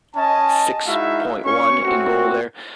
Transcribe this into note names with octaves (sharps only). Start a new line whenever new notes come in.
C#4 D#5 G#5 A5
G#3 D#4 E4 F#4 E5 F5
C#4 C#6
A3 C4 C#4 F#4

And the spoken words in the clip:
6.1 in goal there.